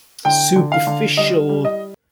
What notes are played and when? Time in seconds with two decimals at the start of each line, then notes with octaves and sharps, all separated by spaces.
0.25 D3 G5
0.56 D3
0.72 F5
0.87 D3
1.17 G3 D#5
1.49 G3
1.65 D#5